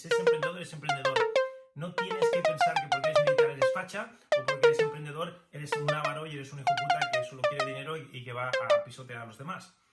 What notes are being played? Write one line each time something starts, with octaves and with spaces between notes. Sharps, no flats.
A#4
A#4
C5
F5
C5
A4
A#4
C5
A#4
A4
A#4
C5
D#5
F5
G5
F5
D#5
D5
C5
A#4
C5
D5
C5
A#4
A4
A4
D5
D#5
F5
F5
F5
F5
D#5
D5
D#5
C5
D5